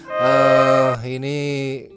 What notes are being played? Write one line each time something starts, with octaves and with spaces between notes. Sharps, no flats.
C5 D#5